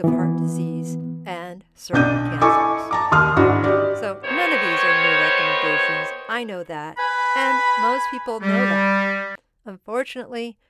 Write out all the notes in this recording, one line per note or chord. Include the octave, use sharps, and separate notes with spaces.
E3 B3
B1 D4 G6 D#7
E4 A4 D#5 G#5 C#6 D6
A5 A#5 D6
D#2 C6 D#6 F6
G#2 D4 E4 F#4
G4 D5
D#2 D#3 B3 C5 C#5
B4 G#5 B5
G3